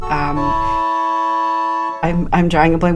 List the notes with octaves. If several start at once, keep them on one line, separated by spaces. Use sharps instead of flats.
F#4 A4 E6
E4 C#5 A5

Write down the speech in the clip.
Um, I'm, I'm drawing a blank.